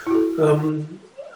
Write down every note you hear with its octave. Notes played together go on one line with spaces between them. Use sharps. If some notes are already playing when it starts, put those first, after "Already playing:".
E4 F#4 A4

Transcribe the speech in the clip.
Ähm,